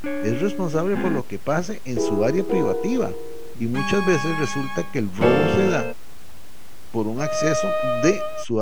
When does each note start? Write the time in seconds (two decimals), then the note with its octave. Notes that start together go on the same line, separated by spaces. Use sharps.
0.04 D4 C#5
0.94 G#3 A3 B3 C4 F4 G#4
1.96 E4 G4 G#4 B4 E5
2.49 D4 F4 A#4 B4 F#5
3.74 G3 G#5 C#6
5.21 G2 E3 A#3 F#4 A4 C5 D5 F5
7.22 D#5